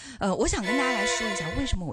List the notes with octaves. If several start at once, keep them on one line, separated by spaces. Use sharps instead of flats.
F4 B4 E5 A6 B6 C#7